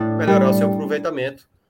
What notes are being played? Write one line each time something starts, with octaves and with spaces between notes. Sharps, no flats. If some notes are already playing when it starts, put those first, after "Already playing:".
Already playing: A2 D4
G3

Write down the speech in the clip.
melhorar o seu aproveitamento